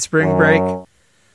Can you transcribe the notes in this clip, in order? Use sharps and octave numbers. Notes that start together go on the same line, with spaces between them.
F#2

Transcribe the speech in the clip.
spring break?